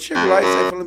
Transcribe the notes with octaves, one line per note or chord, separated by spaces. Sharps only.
F2
F#2
F#2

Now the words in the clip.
chego lá e saio falando